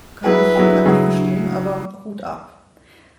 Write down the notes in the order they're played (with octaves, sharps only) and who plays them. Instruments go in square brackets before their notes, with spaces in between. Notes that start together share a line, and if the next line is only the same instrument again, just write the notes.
[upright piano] F#3 E4 G#4 [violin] B4
[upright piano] F#3 E4 G#4
C#3 F#3 E4 G#4